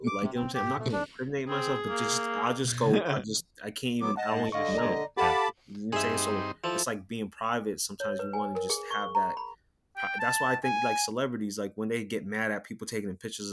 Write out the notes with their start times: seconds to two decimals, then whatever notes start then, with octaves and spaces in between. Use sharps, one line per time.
0.07 D6
0.23 C3
0.36 C4
0.54 G4
0.79 A3
0.92 D4
1.48 C4 G#4
1.89 A#3
4.01 F#3 B3 D6
4.17 D#5 F#5 A5
4.52 D3 D#5 F5 C#6
4.74 D5 A#5
5.17 G4 A4 F5 F#5 A5 B5 D6
5.93 G2 C4 D#4 G#4 E5
6.64 F3 E4 A4
8.00 C#5
8.19 B4
8.33 G#5
8.55 A#4
8.70 G#4
8.91 C#6
9.15 A#5
9.37 B5
9.97 G5
10.19 A5
10.64 G#5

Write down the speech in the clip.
Like you know what I'm saying. I'm not going to incriminate myself, but just I'll just go. I just I can't even. I don't Lose even your know. shit. Yeah. You know what I'm saying? So it's like being private. Sometimes you want to just have that. That's why I think like celebrities, like when they get mad at people taking pictures